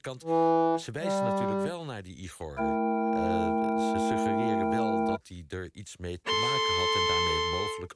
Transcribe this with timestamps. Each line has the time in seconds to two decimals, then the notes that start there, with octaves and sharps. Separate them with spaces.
0.24 E3
1.01 G3
2.58 A3 E4 A#4 G5
6.25 A4 C6